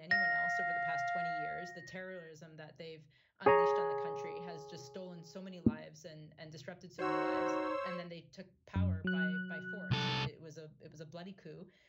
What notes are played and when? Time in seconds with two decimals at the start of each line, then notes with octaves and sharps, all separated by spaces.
0.11 F5 A#6
3.46 G#4 C#5 G#5 A#5
6.99 D#4 F#4 C5 C#5 E6
8.76 F#2
9.04 F#3 F#6
9.91 C2 A4